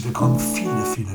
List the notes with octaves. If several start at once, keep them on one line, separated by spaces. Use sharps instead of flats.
E3 A3 D4
F#4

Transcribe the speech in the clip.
bekommt viele, viele